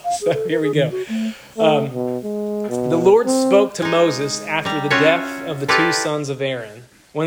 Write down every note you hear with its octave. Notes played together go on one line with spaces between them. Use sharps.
F5
G#4
A4
A#4
G#4
D#3
F#4
A3
A3
B2
G#3
B2
C4
G#3 D#4
G3 A#5
C#4 F4 F#4 C#5 E5
E4 F4 G4 A4 B4 D5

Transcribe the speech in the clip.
So here we go. Um, the Lord spoke to Moses after the death of the two sons of Aaron when